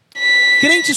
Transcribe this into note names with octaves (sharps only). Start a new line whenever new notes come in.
B6